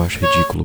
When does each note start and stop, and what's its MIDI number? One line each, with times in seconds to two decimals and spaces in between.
0.23 0.44 73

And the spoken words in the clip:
acho ridículo